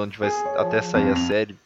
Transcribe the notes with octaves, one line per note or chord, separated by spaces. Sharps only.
G#4
C#5
F3
F2
F7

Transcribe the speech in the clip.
onde vai até sair a série.